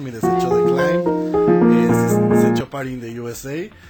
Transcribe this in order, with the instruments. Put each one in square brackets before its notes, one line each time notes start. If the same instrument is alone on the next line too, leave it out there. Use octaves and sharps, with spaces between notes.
[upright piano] F3 [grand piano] F#4
[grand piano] G#4
[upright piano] F3
[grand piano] C5
[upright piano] D#4 [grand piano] A#4
[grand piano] G#4
[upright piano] F3
[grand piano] A#3
[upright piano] A#2 [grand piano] A#3
[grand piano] G#3
[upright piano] A#2 [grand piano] G#3